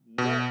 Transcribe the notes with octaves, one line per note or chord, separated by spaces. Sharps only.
B2